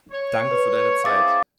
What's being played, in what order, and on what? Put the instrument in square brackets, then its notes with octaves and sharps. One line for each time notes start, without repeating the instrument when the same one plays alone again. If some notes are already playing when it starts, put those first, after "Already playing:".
[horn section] C#5
[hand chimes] B4
[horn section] C4 E4 G#4 [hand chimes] F5 D6 A6